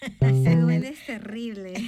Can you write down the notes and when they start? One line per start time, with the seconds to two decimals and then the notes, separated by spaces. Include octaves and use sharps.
0.22 C3
0.47 E3